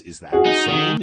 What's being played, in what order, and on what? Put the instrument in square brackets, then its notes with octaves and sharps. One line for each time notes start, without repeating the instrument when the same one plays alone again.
[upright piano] C#4 F#4 G#4
[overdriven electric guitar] D#4
D#3